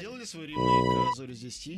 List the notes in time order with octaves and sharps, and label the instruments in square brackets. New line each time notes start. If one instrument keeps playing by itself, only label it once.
[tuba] B1 [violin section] B5